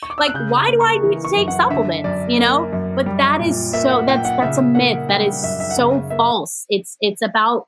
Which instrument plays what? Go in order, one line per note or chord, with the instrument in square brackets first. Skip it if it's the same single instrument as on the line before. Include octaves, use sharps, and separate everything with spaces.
[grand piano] C#6
D6
E6
F#6
C#3 G6
A#5
A#3
C#6
E3
C#6
F#2
F#5
D3 E5
F#2 D5
A#3
F#2
G3
A#2
A#3 E5
F#5
A#2 G5
F#5
C#3 E5
A#3 F#5
G3 G5
F#2 E5
E5
F#5
C#3 E5
A#3 E5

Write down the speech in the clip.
Like, why do I need to take supplements? You know? but that is so that's that's a myth that is so false it's it's about